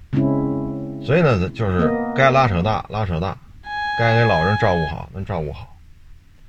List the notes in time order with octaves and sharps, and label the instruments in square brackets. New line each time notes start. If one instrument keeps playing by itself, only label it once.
[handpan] C#3 G#3 C4 C#4 E4
A#3 B3 D#5
[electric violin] G#5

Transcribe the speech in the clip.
所以呢，就是该拉扯大拉扯大，该给老人照顾好咱照顾好。